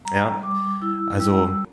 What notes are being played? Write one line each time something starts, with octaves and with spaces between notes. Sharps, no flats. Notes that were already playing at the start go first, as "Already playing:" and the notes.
G3 A#5
G3 D6
E4 E6
G3 E6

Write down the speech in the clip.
ja. Also